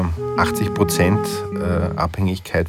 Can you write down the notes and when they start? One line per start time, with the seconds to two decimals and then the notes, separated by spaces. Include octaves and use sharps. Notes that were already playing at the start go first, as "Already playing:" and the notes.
0.17 B2 G#4
0.36 A#3
0.56 G3
0.75 E3
0.94 B3
1.13 G#3
1.33 G2
1.52 G3
1.72 D#3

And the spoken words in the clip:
80 äh, Prozent äh, Abhängigkeit